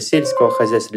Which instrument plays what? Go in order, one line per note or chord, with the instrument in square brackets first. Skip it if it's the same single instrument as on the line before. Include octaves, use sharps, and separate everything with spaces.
[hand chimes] C#5
C5
C6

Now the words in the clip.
сельского хозяйства,